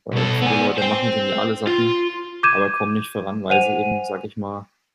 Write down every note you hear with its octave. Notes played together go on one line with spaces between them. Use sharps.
B2 A4
B3 G#5
C5 G5
F4
D6 G6 G#6 D#7 E7
C5 F#5 G#5 D#7 F7